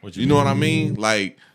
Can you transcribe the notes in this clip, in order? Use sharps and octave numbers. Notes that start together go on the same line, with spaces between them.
F#3
A#2
C#3
G3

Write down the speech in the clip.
What You know what I mean? Like